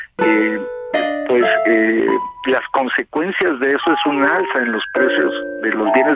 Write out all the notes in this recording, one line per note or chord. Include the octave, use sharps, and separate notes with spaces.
A4 B4
D4 D5 D#5 F5
A4 E5 F5
B5
G#5 D6
G4 A#5
G6 G#6
D4 F4 A#4 C5 C#5 G6
D#5 E5 G5 A5 A#5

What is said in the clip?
eh, pues eh, las consecuencias de eso es un alza en los precios de los bienes